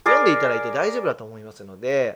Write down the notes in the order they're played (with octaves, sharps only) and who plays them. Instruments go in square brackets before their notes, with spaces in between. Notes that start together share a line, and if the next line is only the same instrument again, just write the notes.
[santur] G#4 A#4 D5 D#5